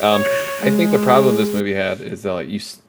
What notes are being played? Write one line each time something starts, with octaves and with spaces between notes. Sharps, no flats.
C#5
G#3